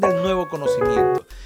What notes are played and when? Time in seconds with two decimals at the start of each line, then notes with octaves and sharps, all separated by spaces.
0.03 C#5
0.66 B4
0.81 G#4
0.96 F#4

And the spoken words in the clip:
del nuevo conocimiento.